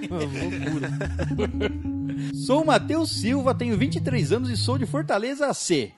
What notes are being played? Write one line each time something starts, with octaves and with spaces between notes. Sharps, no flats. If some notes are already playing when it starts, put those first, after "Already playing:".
Already playing: D4
F#2
C#3
F#2 C#4
C#3
C#3
D3
E2
D3
C#4
E2 B3
E2 C#4
E2 D4
F#2 C#4
D3
D3
D3
D3
D3
G#2 C#4
G#2 D4
G#2 C#4
G#2 F#3
G#2 E3
G#2
G#2 D3
E3
G#2
E3
G#2 D3
G#2
G#2
G#2
D3
D3